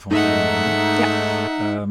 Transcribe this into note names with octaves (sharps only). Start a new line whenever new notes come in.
G#2 A3 D#4 E5 F#5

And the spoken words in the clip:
van verwondering. hè? Ja. Ehm,